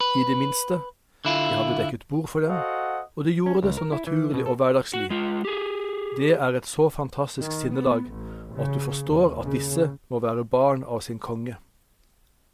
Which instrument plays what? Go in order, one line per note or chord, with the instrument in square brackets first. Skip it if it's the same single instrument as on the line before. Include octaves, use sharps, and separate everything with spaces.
[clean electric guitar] B4
D3 E4 F4
[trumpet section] F#4 A4 C5 D#5 F5 F#5
[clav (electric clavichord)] C#4
C#2
A#4
E4
E3
B2
A4
[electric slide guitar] F#4
G#3 F4
G4 G#4
[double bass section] D#3
B3
A1
C#3
D#2
C#3